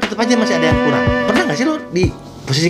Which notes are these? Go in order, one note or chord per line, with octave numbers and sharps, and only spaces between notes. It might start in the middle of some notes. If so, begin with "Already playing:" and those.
B3 D5